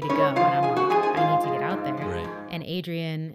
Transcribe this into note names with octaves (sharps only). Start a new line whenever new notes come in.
B4
G#2 C#4 C#5
G#3 F4 F5
F3
G#2 G#4 G#5
F#4 F#5
F3 G#3 G#4 G#5
G#4 G#5
G#2 F4 F5
F3 G#3
G#2
F3 G#3
G#2